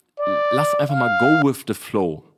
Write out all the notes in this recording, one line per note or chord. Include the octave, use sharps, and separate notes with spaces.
D5
F5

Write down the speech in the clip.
lass einfach mal go with the flow.